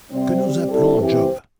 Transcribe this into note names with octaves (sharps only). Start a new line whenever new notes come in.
C3 G3 C4
G3 C4 G4
G3 C4 E4 A4
E3 C4 G4 C5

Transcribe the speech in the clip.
que nous appelons job,